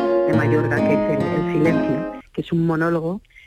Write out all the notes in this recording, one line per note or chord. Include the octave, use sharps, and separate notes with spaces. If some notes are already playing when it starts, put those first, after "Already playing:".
Already playing: A#3 C#4 F4
A#2
G#3 C4 D#4
F3
C4 D#4 G#4 C5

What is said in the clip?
de Mayorga, que es el, el Silencio, que es un monólogo